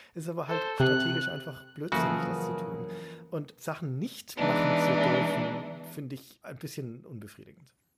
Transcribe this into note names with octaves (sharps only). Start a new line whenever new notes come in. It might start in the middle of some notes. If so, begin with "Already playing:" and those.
A4 C5
C3 F#6
F#2 C#3 E3 F3 A#3 F#4 G#4 A4
E3 G#3 B3 D4 D#4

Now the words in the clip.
Ist aber halt strategisch einfach blödsinnig, das zu tun. Und Sachen nicht machen zu dürfen, finde ich ein bisschen unbefriedigend.